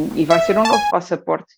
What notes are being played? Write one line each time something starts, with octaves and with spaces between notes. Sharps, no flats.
E5
A5
G#5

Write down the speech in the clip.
e vai ser um novo passaporte